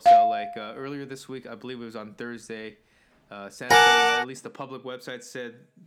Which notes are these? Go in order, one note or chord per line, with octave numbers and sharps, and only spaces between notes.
F5
A#4 F#5 G#5 A5 D6